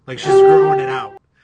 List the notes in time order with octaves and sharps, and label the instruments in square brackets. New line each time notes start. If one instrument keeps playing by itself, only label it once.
[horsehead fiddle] G4